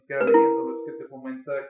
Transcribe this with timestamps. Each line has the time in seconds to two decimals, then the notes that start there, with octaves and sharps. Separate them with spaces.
0.21 B4
0.27 A#4
0.34 E4